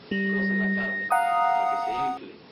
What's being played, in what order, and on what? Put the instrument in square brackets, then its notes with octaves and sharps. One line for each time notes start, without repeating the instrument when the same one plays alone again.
[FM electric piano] G3 [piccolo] A#6
[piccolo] F5 [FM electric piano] F#5 A#5 D#6